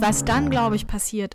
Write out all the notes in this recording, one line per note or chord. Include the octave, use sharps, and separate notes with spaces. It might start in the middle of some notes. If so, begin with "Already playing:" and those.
Already playing: A3
C#3
D#2
C#3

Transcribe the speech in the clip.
was dann, glaube ich, passiert